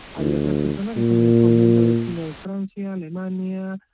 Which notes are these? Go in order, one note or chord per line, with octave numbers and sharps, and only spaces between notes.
D2
A#2